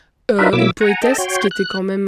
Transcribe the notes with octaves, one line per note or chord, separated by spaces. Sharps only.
D4 D#4 F4 A#4 B4 E5
B2 F#3 A#3 E4 D6 E6
F#5 G#5 A#5
A4 D#5 G5 A5
F#4 C#5 G5 C6
F#6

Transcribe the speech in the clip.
euh, une poétesse, ce qui était quand même.